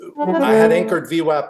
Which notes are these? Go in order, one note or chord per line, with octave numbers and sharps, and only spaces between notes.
D4
F#3
E4
C#4
A3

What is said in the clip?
I had anchored VWAP.